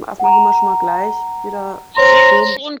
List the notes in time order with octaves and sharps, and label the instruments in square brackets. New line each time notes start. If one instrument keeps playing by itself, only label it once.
[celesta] F#5 A#5
[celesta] C5 C#5 C6 [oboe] A#5